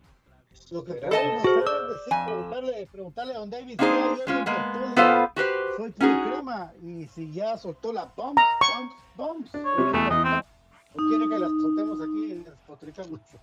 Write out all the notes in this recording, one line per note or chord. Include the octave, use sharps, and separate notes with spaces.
A4 D#5 A5
F#4 G#4 C5
D5 D6 E6
F2 G#5
A4
A#3 C4 D4 D#4 G#4 C5
G#3 C#4 F4
G#3 A#3 B3
B3 F4 A4 B4 C5 F5
F#4 G4 B4 C5
C#4 D#4 F#4 G#4
A#5
C#6
D4
C#5
C3 G3
E2 E3 A3
E2 D#5
C4
D#4